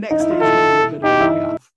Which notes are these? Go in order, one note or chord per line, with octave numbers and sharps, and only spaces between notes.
D#4
E4
F4
E4 A4
D#4 G4
E4